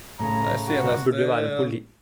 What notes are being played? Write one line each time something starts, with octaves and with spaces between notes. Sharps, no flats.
A2 C#3 A#5
F#4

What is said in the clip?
Nei, Senest jeg